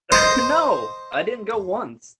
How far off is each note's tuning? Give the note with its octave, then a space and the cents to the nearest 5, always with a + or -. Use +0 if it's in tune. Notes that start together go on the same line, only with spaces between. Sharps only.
C5 +0 D#5 +0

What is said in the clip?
no, I didn't go once.